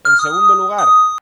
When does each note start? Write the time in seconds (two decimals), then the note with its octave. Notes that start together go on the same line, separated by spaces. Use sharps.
0.05 F6
0.19 D#6
0.78 D#6